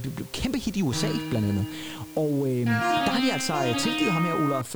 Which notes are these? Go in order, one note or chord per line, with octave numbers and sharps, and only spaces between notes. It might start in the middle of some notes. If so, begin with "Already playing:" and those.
Already playing: C3
D#3
A#3
F4
D#4
C#4
C4
F4
D#4
C#4
D#4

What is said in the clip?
blev kæmpe hit i USA, blandt andet. Og øh, der har de altså øh, tilgivet ham her, Olaf